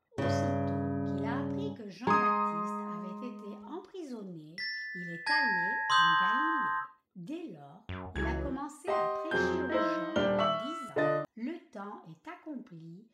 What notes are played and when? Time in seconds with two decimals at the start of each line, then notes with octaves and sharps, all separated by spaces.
0.18 G2 C#3
2.07 G#3 A#5 C6 D#6
4.58 A6 B6
5.26 A5 G#6 A#6
5.90 C6 D#6 E6 G6
7.89 F#2
8.16 C#2 E3 F#3 G#6
8.87 G4 D#5 F#5 C6
9.31 F2 F#3 C4 G#4 G6
9.70 D#4 E4 C5
10.16 D#1 G3 D4 F6 G7
10.39 E5 C#6 F#7
10.96 D3 D4 F4 D#5 A6